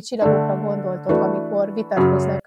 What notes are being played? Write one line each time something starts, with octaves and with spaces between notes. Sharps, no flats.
D3 A3 D4
E3 A3 D4 F#4 B4
F#2 C#3 F#3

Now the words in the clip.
csillagokra gondoltok, amikor vitatkoznak